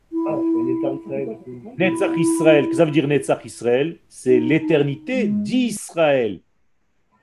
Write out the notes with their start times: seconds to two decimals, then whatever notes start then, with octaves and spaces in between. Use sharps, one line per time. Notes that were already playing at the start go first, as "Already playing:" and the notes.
0.13 E4
1.79 E4
4.28 D#4
5.12 G#3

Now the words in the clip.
Ah, je Israël. Netzach Israël, qu'est-ce que ça veut dire Netzach Israël C'est l'éternité d'Israël.